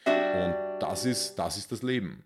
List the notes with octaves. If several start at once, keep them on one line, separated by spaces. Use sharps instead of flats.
G3 D4 F#4 E5